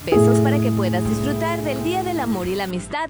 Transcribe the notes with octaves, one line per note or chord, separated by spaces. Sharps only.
A2 G#4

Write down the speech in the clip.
pesos para que puedas disfrutar del Día del Amor y la Amistad